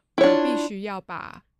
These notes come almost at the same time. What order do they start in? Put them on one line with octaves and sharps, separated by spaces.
E4 C#5 D4 F4